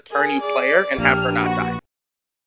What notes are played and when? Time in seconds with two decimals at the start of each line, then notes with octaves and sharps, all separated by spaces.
0.10 G#4 A#4
0.41 G#4 D5
0.98 A#1 A#3 D4 G4 F6
1.39 B3 F#4